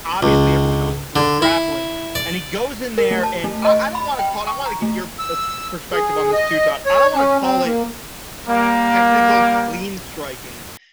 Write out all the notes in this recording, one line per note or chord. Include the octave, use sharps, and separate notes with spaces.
C#2
D3
E4
D5
A#4
A3
A5
A3
D#5
B5
G5
C#6
A#5
A3
E6
G#4
D#5
C#5
C#4
C4
A#3
G3 A#3